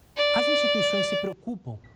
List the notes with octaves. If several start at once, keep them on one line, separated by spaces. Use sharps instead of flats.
D5